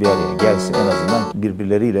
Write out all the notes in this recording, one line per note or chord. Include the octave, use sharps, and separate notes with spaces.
F#2 D4 F#4
F#2 C#4 E4
F#2 B3 D4
C#4 E4
D3 D4 F#4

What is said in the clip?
bir araya gelsin en azından birbirleriyle